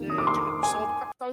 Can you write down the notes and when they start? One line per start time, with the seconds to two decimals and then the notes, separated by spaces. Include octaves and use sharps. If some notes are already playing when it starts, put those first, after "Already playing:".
Already playing: F2 D#3 A#3 D4
0.10 D#6
0.18 D6
0.27 C6
0.63 G#5